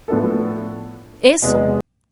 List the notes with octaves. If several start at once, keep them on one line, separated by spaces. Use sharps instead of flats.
A2 F3 B3 D4 A4
E2 C3 G#3 B3